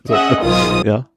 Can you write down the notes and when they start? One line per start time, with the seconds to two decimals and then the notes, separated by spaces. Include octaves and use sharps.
0.10 C#4 G#4 D#5 E5 F#5
0.44 B1 G#2 D#3 F#3 F4 D#6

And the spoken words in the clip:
So. Ja.